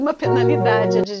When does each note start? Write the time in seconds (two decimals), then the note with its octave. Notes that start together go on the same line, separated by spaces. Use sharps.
0.24 A#2 F#4 A#4
0.42 A#2
0.59 F#3
0.77 A#2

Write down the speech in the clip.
uma penalidade de,